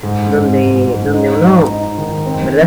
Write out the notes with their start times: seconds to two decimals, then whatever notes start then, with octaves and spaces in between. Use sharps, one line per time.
0.03 G#2
0.31 G#2
0.58 G#2
0.87 G#2
1.14 D#4
1.42 D#4
1.70 D#4
1.98 D#3
2.26 C4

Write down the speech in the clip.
donde, donde uno ¿verdad?